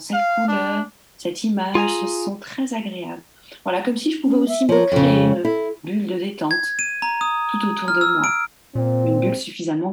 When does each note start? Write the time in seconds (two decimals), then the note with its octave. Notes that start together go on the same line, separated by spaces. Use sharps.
0.13 F5
0.48 D4
1.75 F4 G#4 G#5 A#5
4.24 C#4
4.48 E5
4.69 F3 A#4 C#5
4.92 F2 C#3
5.45 E4 A4
6.51 G#6
6.79 D#7
7.02 A#5
7.21 D#6
7.88 F6
8.01 E6
8.24 D7
8.75 A#2 C4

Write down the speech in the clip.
cette couleur, cette image, ce son très agréable. Voilà, comme si je pouvais aussi me créer une bulle de détente tout autour de moi. Une bulle suffisamment